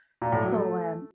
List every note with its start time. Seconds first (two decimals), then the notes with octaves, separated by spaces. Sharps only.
0.22 A#2
0.32 A2
0.43 F#3
0.54 A3